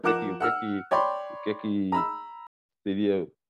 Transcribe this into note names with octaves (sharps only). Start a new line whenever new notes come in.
F3 A#4 F#5 D6 F#6 E7
F#5 E6 F6
C#5 D5 G5 B5 C6
A#5 B5 E6